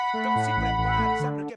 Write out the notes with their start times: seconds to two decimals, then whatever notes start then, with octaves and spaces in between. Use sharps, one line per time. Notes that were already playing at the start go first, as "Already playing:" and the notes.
Already playing: F#5 B5
0.13 A3
0.35 A2
0.56 A1
0.78 A1
0.98 A3
1.20 D3